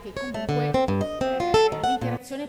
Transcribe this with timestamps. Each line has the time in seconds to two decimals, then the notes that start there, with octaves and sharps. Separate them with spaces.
0.17 C#5
0.34 A3
0.49 D3
0.74 C4
0.88 G2
1.01 D#5
1.21 C4
1.40 F4
1.54 A4
1.72 D#3
1.84 F#5
2.01 A#2